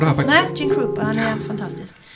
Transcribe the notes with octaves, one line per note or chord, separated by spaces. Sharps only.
D3 C5
C5
F3 A#4
G4
F3 G#4
D3
F3
F3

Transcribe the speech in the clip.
det här faktiskt. Nej, Gene Krupa, han är fantastisk.